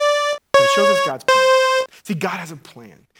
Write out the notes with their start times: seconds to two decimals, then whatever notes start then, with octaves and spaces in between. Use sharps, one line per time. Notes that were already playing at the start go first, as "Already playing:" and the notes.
Already playing: D5
0.54 C#5
1.28 C5